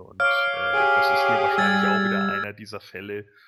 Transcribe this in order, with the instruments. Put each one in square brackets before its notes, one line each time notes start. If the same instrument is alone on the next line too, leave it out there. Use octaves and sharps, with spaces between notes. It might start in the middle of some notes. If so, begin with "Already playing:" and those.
[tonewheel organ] C#5 F5 D6 [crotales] F6
[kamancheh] G4 G#4
[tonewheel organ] G3 [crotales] E6 G#6 A6